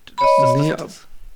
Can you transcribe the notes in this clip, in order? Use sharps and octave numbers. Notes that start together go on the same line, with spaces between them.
C#5 D#5 B5